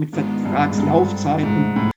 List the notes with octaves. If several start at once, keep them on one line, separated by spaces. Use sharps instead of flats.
G#2 D#3 G#3 B3 D4 F4
G2
G#2
G2 G3 C4 F4 A4
G#2 C3 F3 A3
A2